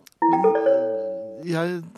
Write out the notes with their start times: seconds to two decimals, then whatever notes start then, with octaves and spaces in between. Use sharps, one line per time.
0.22 E4
0.33 G5
0.44 A4
0.55 D5
0.66 C#5